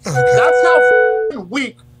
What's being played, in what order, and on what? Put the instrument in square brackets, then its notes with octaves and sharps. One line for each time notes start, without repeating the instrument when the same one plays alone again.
[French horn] B4 [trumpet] F#5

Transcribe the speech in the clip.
Okay. That's how f***ing weak